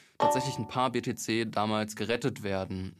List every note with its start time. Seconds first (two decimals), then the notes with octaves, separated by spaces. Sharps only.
0.20 F#3 D4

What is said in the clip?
tatsächlich ein paar BTC damals gerettet werden.